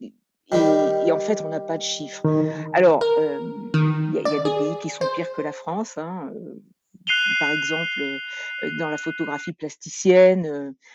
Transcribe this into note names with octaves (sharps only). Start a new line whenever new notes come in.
D#3 G3
D#3
A#4
D#3
D5
G#4
C5
F#6 C7 D#7 F7 G7